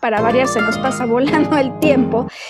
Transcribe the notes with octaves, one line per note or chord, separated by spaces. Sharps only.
A#1 A#2 G#3 D4 F4 C5
D5
D5
F5
G#2 D#3 A#3 F4 D#5
D#5
F5
G#1 G#2 F3 G#3 D4 G#4
F2 D#3 G#3 C4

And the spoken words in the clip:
Para variar, se nos pasa volando el tiempo.